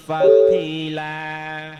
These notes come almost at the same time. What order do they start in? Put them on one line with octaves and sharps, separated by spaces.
C#5 G4 A4